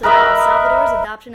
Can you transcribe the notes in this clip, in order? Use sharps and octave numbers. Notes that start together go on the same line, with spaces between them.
A#4 B4 D#5 E5